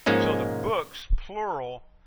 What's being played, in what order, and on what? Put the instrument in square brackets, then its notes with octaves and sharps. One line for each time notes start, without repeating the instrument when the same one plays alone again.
[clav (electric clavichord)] G#2 F3 G#3 A#3 C#4 D#4